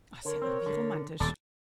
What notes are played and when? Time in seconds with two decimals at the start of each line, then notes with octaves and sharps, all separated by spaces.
0.25 D3 A#4 C#5
0.42 C4 C#5
0.66 D3
1.20 D#1 A2 D3 A4 D5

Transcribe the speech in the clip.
Oh, ist ja irgendwie romantisch.